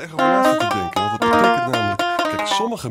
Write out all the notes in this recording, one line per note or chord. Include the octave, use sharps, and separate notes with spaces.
C4 F4
D#4
F4
G4
G#4
A#3 F4
D#4
F4
F4
F4
F4
D#4
G#3
G3